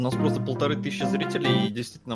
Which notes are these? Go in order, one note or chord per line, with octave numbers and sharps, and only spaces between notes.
A#2 G3 F4
D#4
F4
A#2 G3
C3 G3 F4
F4
C3 G3 G4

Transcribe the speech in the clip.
нас просто полторы тысячи зрителей, и действительно,